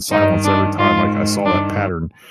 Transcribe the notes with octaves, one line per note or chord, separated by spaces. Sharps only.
G2 D#3 D#4
D4
G#2 D#3 F4
G2 D#3 D4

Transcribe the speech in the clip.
silence every time I, I saw that pattern